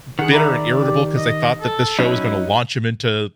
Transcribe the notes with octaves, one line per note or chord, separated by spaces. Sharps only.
D#3 G#4 F#5
D5 E5 A#5 B5
G4
D#5
A4
F#3 C#4 D#4 E4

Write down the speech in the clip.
bitter and irritable because they thought that this show was going to launch him into